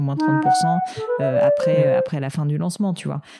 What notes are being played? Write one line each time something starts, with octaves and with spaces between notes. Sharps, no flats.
D#4
F#5
A4
B4
E5
D5
C5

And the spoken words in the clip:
moins 30% après, après la fin du lancement, tu vois.